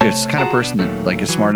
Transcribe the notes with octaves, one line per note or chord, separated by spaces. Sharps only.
C3 A3 C#5 A5
F4 F#4 G#4 F#5 A5 A#5
B2 D4
D#2 A#2 D#3 F#3 A3
E3 F#3